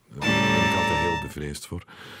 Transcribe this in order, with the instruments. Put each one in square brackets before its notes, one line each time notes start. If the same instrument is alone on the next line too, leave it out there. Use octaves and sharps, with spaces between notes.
[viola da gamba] A2 G3 C#4 [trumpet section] A4 D5 A#5 [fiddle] A5